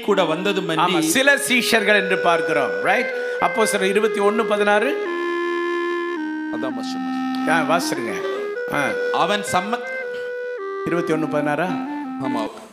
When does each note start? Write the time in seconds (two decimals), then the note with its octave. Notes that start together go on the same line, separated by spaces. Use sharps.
0.09 D4
0.36 D#4
0.64 G#4
1.75 B4
2.86 C5
3.12 B4
3.40 C5
3.59 C5
3.78 B4
3.96 G#4
5.06 F4
6.17 D#4
6.72 C4
7.82 D#4
7.96 F4
8.09 G4
8.23 G4
8.36 G#4
8.56 B4
8.74 C5
8.93 B4
9.19 B4
9.47 C5
9.65 B4
9.84 C5
10.03 B4
10.58 G4
11.13 C4
11.69 C4
11.87 D4
12.04 C4
12.24 D4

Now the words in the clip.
கூட வந்ததும் சில சீஷர்கள் என்று பார்க்கிறோம் ரைட் அப்போ சார் இருபத்தி ஒன்று பதினாறு? ஆ வாசிருங்க அவன் சம்ம இருபத்தி ஒன்று பதினாறா? ஆமா